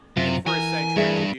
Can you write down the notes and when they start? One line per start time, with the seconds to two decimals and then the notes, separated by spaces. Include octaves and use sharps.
0.17 F#2 C3 F4
0.47 E3 A#4 G#5
0.96 G2 G#4 E5 G#5